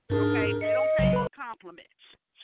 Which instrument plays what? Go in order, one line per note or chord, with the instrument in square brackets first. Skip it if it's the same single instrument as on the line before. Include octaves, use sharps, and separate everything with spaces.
[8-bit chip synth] G#2 D4 G#4 [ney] A#4
[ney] D#5 [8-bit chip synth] C#7
[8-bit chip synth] A1 C#3 F#3
B4 B5